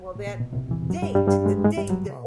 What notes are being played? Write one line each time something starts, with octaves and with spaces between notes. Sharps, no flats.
A2
A#2
B2
C2 C3
E2 E3
F#2 F#3
G2 G3
G2 G3
G2 G3
G#2 G#3
G#2 G#3
G2 G3
F#3